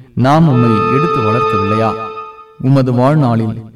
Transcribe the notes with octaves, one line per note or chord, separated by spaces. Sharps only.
A4 D#6